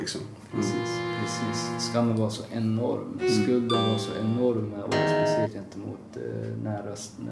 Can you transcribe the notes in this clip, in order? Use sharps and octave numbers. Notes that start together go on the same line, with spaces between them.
A#2 E3 F4
F#4
G2 D6
E2 D#3